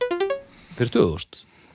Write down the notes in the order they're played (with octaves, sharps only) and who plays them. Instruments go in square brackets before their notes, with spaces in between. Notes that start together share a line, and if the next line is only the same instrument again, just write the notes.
[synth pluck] B4
F4
G4
C#5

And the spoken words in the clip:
fyrir 2000